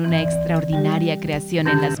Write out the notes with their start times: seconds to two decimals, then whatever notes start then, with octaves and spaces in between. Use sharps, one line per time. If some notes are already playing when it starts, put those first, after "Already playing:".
0.04 E3 C4
0.21 D5
0.73 G3 G4
1.66 D#3 C#4 G4 G6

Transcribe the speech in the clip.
una extraordinaria creación en las